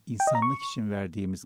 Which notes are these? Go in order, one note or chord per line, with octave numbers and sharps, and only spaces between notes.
G5
D#5
A#5
C#6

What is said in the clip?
insanlık için verdiğimiz